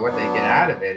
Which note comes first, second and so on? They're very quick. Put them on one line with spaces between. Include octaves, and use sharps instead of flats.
B3 F#3 D4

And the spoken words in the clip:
what they get out of it